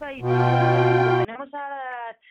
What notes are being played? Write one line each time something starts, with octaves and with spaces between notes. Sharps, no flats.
B2 F4 G5